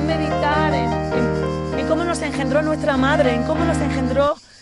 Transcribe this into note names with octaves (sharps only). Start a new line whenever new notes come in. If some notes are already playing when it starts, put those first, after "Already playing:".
Already playing: D#2 D#3 G3
D#5 G5
D#5
C5 F5
D#2 D#3 G3 D#5 G5
F5 A#5
A#5
D#5 G5
D#2 D#3 G3 A#4 D#5
A#4
C5
D#2 D#3 C4 A#4 D#5
D#2 D#3 C4
D#2 D#3 C4
F5
D#5 G5
D#2 D#3 C4